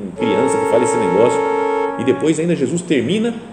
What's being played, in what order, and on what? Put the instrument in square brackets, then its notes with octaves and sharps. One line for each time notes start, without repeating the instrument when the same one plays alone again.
[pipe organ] C#4 [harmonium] A4 A#4